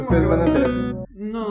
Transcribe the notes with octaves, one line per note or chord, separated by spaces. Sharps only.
C#2 B2 F#3
D#4
C#4
B3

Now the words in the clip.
¿Ustedes van a terapia? No.